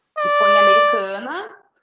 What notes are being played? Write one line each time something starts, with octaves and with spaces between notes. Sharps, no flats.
D5